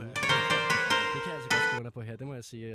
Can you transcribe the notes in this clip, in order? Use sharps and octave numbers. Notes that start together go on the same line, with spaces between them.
D5
C#5
A#4 C5
C5 D5
B4 C#5
A#4 C5
A4 B4